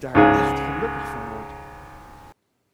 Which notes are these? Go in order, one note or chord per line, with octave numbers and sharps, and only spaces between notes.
C#2 G#2 G#4